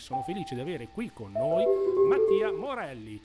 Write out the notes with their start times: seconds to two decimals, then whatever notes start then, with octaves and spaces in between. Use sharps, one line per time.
0.13 G5
1.35 E5
1.51 B4
1.66 G4
1.76 G4
1.86 F#4
1.97 G4
2.07 G4
2.17 A4
2.28 G4
2.43 G4